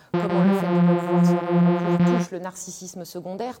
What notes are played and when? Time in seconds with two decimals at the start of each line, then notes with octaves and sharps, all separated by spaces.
0.14 F3
0.29 F3
0.44 G3
0.60 F3
1.99 F3